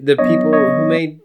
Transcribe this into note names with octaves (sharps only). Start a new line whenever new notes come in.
F#3 B3 D4 C#5 D#5
C#5 D#5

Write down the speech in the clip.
the people who made